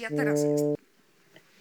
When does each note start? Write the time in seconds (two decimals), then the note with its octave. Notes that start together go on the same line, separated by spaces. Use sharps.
0.11 D3